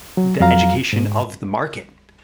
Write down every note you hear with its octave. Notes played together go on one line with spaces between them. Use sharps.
F#3
F2 F#3 F5 A#5
G#2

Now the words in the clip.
the education of the market.